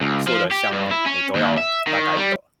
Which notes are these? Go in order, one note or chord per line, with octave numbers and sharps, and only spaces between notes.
C#2
F3
G4
G2
E4
C#4
D#2
E5
D#3
G3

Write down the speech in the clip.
所有的项目你都要大概懂，